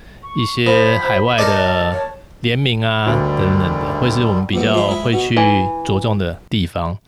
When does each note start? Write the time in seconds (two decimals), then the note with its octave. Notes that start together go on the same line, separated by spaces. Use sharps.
0.23 C#6
0.66 F3 C5 B5
1.38 A#4 D5 D#5 A5
1.92 C#5
3.06 D2 D3 D#3 G3
4.53 A#1 E2 G2
4.74 F3 E4
4.88 G#3 E4
5.13 B2
5.37 E3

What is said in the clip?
一些海外的联名啊等等的，会是我们比较会去着重的地方。